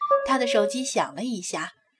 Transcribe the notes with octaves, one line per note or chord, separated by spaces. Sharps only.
D6
C#5
C#5